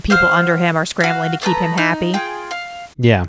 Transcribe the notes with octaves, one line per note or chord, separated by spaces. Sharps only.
C5 F5 F#5 F6
F#4 F5
A3 B3 B4 A#5
D#4
F4 G#4 G5
F5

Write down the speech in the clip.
people under him are scrambling to keep him happy. yeah.